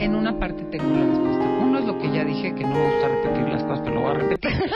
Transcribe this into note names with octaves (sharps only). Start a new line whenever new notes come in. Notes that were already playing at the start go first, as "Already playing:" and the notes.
Already playing: D#3 G#3 D4 F4
C3 F3 C4 D#4
F4
F4
G4
G#4
D3 G#3 C4
G#4
A#4
G#4
D#3 A#3 D4
A#4
G4
G4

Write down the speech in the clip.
En una parte tengo la respuesta. Uno es lo que ya dije, que no me gusta repetir las cosas, pero lo voy a repetir.